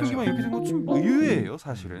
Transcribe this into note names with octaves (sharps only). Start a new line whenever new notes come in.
D6 C#7
A#1 B2 C4 G#5 G6 A6
D#3 F4
E3
C#4 D4 E4 F4 C5
A2 E3 F#3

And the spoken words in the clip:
경기만 이렇게 된 건 좀 의외예요, 사실은.